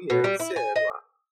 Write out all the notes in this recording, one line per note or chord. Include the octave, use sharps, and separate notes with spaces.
B2
G3
E4
G#5
D#5